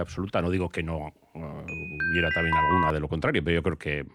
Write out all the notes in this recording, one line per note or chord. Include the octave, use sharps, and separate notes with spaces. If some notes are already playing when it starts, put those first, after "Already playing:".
D#7
G6
F7
B6
B5
C#6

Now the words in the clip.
absoluta. No digo que no eh, hubiera también alguna de lo contrario, pero yo creo que